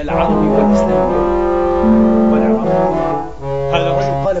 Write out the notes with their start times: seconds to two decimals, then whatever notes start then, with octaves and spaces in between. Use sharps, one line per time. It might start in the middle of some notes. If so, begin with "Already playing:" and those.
0.08 E3 F#3
0.27 D#3 F3 G#3
0.47 E3 F#3
0.66 E3 F#3
0.86 E3 F#3
1.05 F3 G3
1.83 A3
2.61 E3 F#3
2.87 D3 E3
3.39 C#3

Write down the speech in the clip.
العربي والإسلامي اليوم والعراق البداية. هذا الرجل قال